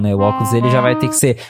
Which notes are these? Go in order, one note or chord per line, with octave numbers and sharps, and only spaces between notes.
C4
G#3
D#4